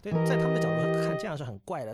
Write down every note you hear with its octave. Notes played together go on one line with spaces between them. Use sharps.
E3 G4 A#4 D#5